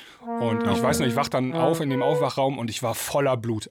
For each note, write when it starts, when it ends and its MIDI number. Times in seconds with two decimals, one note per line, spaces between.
0.23 1.25 58
1.51 1.76 52
1.90 2.23 71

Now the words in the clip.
Und okay. ich weiß noch, ich wach dann auf in dem Aufwachraum und ich war voller Blut.